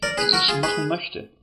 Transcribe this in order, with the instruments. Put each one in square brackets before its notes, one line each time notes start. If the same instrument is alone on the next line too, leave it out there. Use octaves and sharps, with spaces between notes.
[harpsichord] A#4 D5
G#4 B4
F#4 A#4
F4 G#4
G#4 B4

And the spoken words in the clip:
die ich machen möchte.